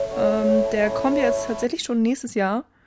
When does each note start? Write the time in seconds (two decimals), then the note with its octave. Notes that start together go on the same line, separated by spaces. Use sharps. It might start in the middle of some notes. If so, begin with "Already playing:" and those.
Already playing: A3 C#5
0.11 C#4 E4 F#5
0.48 A3 G5
0.65 A5
0.83 C#4 E4 B5
1.02 A5
1.20 A3 B4
1.38 A4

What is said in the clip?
Ähm, der kommt jetzt tatsächlich schon nächstes Jahr.